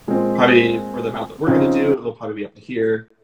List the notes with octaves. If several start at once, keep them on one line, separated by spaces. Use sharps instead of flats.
A#2 G#3 C4
C#3 F3 C4 D#4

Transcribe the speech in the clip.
Probably for the amount that we're going to do, it'll probably be up to here.